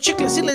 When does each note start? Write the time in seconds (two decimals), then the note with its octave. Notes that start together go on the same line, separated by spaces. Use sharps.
0.06 G4
0.18 C#3 F#3 A#3 F#4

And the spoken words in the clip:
chicle, sí le